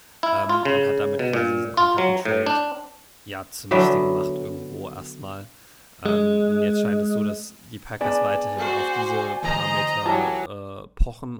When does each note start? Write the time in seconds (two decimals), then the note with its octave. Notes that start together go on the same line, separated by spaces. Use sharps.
0.23 E4
0.49 F4
0.65 C#3
1.19 B2
1.33 A#2
1.77 F4
1.98 F#3
2.25 A2
2.47 D4
3.71 D3 E3 F#3 B3
6.06 G#3
8.01 B3 D4 G#4 D5 G#5
8.57 F#4 C5
9.42 D2 E3 C5 D#5 A#5
10.06 E3 F#3 G4 A5